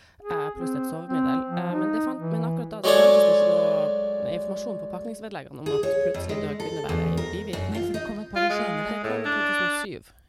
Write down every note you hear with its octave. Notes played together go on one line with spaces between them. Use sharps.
G#4
C4
C4
F3
D#4
E3
F#3 G#3 A3 D4 C#5
G#4
C#5
F2
G#3
A4
E2
A#4
F#2
F4
D#4
F4
G#3
A2
D4